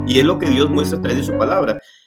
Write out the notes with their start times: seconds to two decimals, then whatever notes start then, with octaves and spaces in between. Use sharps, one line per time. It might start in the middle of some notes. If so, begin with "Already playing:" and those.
Already playing: G1
0.14 D3
0.44 F#2
0.73 F#3
1.03 G1
1.28 C5
1.32 D3 C#5